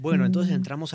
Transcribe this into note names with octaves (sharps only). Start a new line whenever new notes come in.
F#3